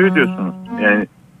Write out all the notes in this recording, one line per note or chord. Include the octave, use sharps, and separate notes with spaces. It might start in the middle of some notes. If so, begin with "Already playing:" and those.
Already playing: F#3
A#3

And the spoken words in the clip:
ödüyorsunuz. Yani